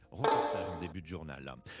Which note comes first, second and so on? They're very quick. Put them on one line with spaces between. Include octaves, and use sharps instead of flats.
A3 G#4 D4